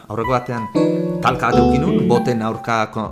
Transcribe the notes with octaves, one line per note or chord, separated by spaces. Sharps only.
B5
D#3 F3 D4 D#4 B4 C#5
D2 A3 B3 F#4 G#4 E6
D3 D#3 F3 F#3 A3
G5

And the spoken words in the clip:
Aurreko batean, talka bat eukinun, boten aurka